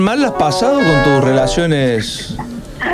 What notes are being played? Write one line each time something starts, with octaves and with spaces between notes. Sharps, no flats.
C#3
F#4
F#3
C#4
F#2 C#5
C#4
C#3
G3
G2